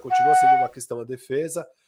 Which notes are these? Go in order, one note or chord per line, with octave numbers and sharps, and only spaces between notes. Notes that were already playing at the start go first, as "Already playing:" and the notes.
F#5